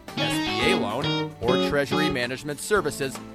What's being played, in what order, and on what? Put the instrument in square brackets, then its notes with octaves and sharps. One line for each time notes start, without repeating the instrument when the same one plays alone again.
[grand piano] D#3 [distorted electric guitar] C#4
[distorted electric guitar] D#4
F#4
[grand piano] A#3 C#4 [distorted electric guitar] G#4
[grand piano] D#3 [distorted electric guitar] A#4
[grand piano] F#3 C#4 [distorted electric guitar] G#4
[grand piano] F#3 [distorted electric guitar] G#4